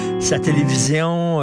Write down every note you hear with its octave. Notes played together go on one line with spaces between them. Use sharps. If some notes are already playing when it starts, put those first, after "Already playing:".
Already playing: A2 F#3 C4 F#4
C3 E3 G3 C4